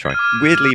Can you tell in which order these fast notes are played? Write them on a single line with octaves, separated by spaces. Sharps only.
G#6 D#7 F6 D6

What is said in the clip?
try. Weirdly,